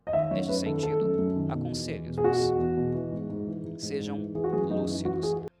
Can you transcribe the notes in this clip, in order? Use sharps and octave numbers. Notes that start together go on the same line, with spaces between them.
D#5
D#3 E5
F#2 C#5
F#2 B4
D#3 A4
D#3 A4
F#2
F#2
D#3
B2
E2
E2
B2
G#4
B2 F#4
E2
E2
B2
E3
G#2
G#2
E3
E3
G#2
G#2
E3
E3 G#4
F#4
F#2 G#4
F#2 D#4
E3
E3 F#4
G#4